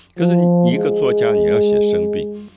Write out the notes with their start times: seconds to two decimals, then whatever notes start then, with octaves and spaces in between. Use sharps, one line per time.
0.19 F3
0.72 G#3